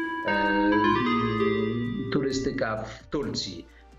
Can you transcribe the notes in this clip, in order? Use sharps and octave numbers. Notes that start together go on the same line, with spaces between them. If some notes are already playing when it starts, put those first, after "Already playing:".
Already playing: E4
D#4
E4
F4
G4
G#4
G#4
G4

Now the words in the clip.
e, turystyka w Turcji